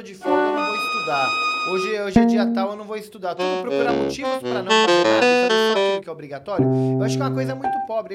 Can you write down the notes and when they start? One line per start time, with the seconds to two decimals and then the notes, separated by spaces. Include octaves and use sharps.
0.24 D4 F#4
0.60 D#6
1.15 D#6
2.16 A#3
3.39 F#3
3.69 C#3
3.87 C#2
4.23 C4
4.43 B2
4.69 A3
4.87 F3
5.04 A2
5.21 B3
5.49 A3
5.75 G3
6.59 C3
7.64 G5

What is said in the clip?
de folga, eu não vou estudar. Hoje, hoje é dia tal, eu não vou estudar. Tudo procurar motivos para não fazer nada e fazer só aquilo que é obrigatório. Eu acho que é uma coisa muito pobre.